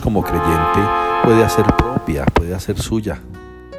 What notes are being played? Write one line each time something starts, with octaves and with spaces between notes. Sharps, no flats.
C4 F4 A4 G#5 D#6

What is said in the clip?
como creyente puede hacer propia, puede hacer suya.